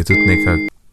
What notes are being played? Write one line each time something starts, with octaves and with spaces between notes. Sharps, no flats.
D#3 G#3 D#4 C7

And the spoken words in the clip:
je tudi neka